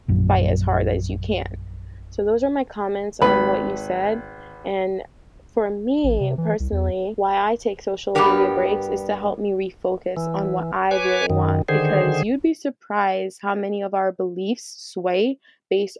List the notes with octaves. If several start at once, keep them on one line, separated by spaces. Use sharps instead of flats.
A#1 F#2
G#1 B4 B5
A1
C3
E3
C2
E2
G2 D#3 G3 B3 G4 A#4
E3
B4 C#5 G#5 D6
F#2 D#3
D3 D#3 G#4 C5